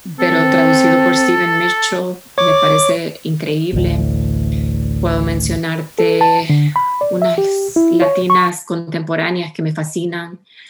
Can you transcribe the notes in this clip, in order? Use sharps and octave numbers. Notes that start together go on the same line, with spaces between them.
C4 A4
C#5 D6
A1 D2 A2
A4
A5
D3
B5
D5
E5
G4
E4
C#5
C#6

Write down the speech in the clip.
Pero traducido por Stephen Mitchell, me parece increíble. Puedo mencionarte unas latinas contemporáneas que me fascinan,